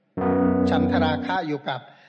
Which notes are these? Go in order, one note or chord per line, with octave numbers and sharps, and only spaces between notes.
F#2 B3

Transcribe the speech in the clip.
ฉันทราคะอยู่กับ